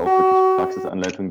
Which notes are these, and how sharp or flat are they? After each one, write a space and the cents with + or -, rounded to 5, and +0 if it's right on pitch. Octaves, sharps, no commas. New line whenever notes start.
F#4 +30